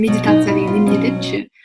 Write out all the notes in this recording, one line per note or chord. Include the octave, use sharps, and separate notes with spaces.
B2 F#3
D#4
E4
F4
B2 F#3 C#4